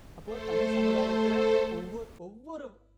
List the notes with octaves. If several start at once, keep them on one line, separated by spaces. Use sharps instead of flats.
A3 A4 C5